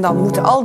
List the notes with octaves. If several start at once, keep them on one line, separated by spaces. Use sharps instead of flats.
C#2 C#3 E3 B4
B4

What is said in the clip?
dan moeten al